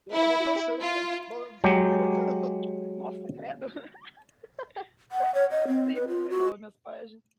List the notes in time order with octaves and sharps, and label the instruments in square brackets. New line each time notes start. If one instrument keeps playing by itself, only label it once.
[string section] E4
F4
[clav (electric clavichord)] F#3 G#3 G4
[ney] F#5
C#5
D#5
C4
B4
F4
F#4